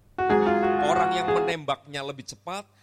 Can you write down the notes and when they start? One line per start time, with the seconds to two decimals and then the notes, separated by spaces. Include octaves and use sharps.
0.18 F#4
0.29 G#2 F#3 G#4
0.46 F4
0.63 F#4
0.79 F#4
0.95 F#4
1.28 G#4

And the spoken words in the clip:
Ya, Orang yang menembaknya lebih cepat